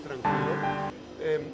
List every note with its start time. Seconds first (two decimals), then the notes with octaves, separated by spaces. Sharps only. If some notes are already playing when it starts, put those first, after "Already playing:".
0.24 D#2 D3 G3 A5
0.63 G5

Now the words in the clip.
tranquilo. Eh,